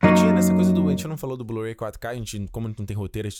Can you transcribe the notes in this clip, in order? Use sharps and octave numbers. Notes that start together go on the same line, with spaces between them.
F#2 F#3 A#3 D#4